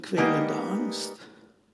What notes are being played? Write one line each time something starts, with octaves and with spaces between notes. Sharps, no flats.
G3 G#3 A#3 B3 D#4 G4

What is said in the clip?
quälender Angst?